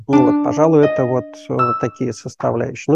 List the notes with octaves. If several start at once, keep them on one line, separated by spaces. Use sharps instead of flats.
D4
D#5
E6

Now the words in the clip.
Вот, пожалуй, это вот э, такие составляющие.